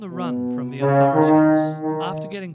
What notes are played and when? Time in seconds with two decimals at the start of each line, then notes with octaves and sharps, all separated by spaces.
0.10 B2
0.80 C#3
1.14 D#3
1.83 D#3